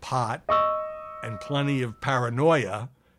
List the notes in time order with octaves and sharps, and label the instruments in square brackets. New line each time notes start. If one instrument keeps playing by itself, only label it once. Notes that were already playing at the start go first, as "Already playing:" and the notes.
[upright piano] D#5 C#6 E6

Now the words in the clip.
pot and plenty of paranoia